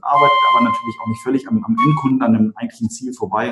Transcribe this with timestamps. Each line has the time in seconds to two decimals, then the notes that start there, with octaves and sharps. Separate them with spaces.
0.14 C6
1.78 C#6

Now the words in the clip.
arbeitet, aber natürlich auch nicht völlig am, am Endkunden, an dem eigentlichen Ziel vorbei.